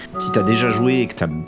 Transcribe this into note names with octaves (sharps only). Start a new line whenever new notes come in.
F#3 D#6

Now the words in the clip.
si t'as déjà joué et que t'as